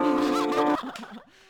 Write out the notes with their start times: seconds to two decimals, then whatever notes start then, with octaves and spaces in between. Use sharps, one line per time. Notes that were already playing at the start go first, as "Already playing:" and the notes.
Already playing: D3 F3
0.57 D3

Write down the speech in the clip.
啊